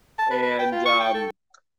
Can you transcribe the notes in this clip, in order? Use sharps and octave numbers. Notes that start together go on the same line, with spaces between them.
A5
B4
B4
G5
F4
C#6
G5
A4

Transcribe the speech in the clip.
and um,